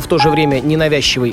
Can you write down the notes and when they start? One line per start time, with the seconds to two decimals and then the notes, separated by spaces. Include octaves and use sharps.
0.20 G#5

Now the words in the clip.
в то же время ненавязчивый